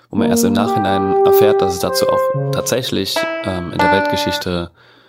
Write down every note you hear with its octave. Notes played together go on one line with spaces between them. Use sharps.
A#3
G4
C5
C#3
E4
D4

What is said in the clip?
wo man erst im Nachhinein erfährt, dass es dazu auch tatsächlich ähm, in der Weltgeschichte